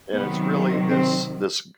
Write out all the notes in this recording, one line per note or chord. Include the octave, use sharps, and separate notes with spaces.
C3 D#3 F#3 B3
C4